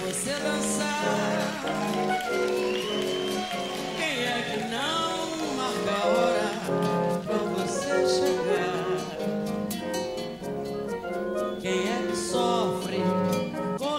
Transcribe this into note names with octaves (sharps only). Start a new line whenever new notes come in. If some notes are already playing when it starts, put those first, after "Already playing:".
Already playing: C#2 F#3
D#2 D#3 G#3
F2 C#3 F3 G#3
F#2 D#3 G#3 F5
G#5
F#5
F#5
C#2 B2 G#3 F5
F#2 C#3 G#3 D#5
C#5
F5
F#5
F#2 C#3 F3 G#3 F5
F#5
F#5
F#5
C#2 C#3 F3 F5
D#5
F5
F#5
A#2 F#3 G#5
F#5
A#2 G#3 F5
D#5
D#5
D#5
F2 F3 G#3 F5
F#2 C#3 F3 G#3
A#2 G#3 D#5
F5
F5
C#5
G#2 F#3 A#4
A#4
B4
G#4
D#2 D#3 F#3 A#4
F#4
G#2 D#3 G#3
G#2 F3 G#3 D#4
C#2 C#3 F3 G#3 D#4
F4
G#4
A#4
F#2 F3 G#3 F5
D#5
F#2 F3 G#3 B4
F4
G#2 F#3
G#2 F#3
C#3 F#3 D#4